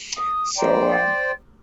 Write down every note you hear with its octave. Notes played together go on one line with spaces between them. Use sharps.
D#6
C5 D5 G5 A#5
A6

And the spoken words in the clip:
so um,